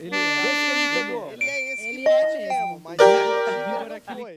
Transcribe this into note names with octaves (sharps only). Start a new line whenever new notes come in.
D4
D7
D#5
G5
G4 A#4 D5